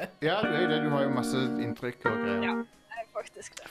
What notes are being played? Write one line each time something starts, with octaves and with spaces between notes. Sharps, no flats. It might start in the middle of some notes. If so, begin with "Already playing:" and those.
A#3 D4 F#4 D5 F#5
A#3 G4 A#4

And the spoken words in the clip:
Ja, du er jo det. Du har jo masse inntrykk og greier. Ja, jeg er faktisk det.